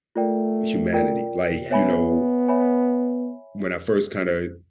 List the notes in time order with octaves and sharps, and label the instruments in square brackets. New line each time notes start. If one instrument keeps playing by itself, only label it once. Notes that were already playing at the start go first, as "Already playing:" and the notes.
[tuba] A3 [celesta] F4 A#4 D5 G5
[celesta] F4 A#4 D5 G5
[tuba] B3 [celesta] C#5 E5 G#5 B5
[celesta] C#5 E5 G#5 B5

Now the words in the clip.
humanity. Like yeah. you know when I first kind of